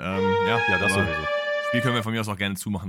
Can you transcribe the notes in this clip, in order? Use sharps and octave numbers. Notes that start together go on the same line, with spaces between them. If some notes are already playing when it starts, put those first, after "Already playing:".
A#4
G#5
D5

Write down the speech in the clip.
Ähm, ja, ja, das sowieso. Spiel können wir von mir aus auch gerne zumachen.